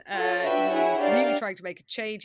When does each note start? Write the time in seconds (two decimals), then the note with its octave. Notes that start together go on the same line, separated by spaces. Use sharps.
0.15 F4 A4 C#5
0.43 D4 F#4 B4 E5 G5
0.71 E4 G#4 C#5 F#5
1.01 D4 G4 A#4 D5 F5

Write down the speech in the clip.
Uh, he's really trying to make a change.